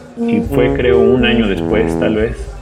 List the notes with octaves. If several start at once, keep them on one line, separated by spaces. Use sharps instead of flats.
A#3
C#3
G4
A3
E2